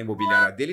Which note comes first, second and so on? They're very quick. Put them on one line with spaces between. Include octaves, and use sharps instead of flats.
B5 E5 F#6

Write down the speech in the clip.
imobiliária dele